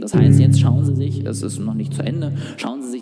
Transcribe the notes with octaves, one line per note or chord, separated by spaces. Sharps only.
G#2 C#3 E3 F#3